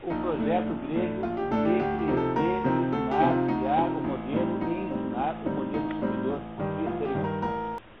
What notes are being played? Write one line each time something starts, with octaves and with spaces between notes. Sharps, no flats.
A#1 D#4
A2 A3 D4
A#1
A2 A3 D4
A#1 F4
G4
A2 A3 D4 A4
G4
D2 G4
G4
C3 F3 C4 D#4
A4
D2 A#4
C3 F3 C4 D#4
D2 A4
G4
C3 F3 C4 D#4
F4
D2 D#4
C3 F3 C4 D#4
A1
A2 G3 C4 D#4
A1 D#4
A2 G3 C4 D#4
A1
A2 G3 C4 D#4
A1 D#4
A2 G3 C4 D#4
A1
G2 D#3 G3
A1 F4
G4
G2 D#3 G3
A#4
A1 A#4